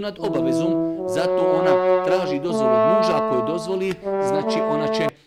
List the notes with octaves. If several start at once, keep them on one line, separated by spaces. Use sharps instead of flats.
E3
F#3
A3
G3
A3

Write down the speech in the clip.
nad obavezom, zato ona traži dozvolu od muža, ako je dozvoli, znači ona će